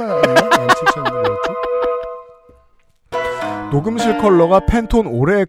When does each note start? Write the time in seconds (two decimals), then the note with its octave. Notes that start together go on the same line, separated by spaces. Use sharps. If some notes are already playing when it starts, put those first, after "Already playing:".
0.07 B4 E5 C6 D#6
3.12 B2 B4 E5
3.41 G#2
3.99 A#3 D4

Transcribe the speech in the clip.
원인가? 17,000인가 뭐였지? 녹음실 컬러가 팬톤 올해의